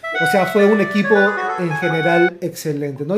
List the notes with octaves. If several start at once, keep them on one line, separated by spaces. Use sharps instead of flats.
E5
F#5
E5
D5
C#5
B4
G#4
F#4
A4
G#5
F#5
F#5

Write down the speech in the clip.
O sea, fue un equipo en general excelente, ¿no?